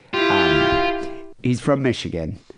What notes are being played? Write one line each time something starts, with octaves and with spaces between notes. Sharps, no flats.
E4 F4 G4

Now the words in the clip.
um, he's from Michigan.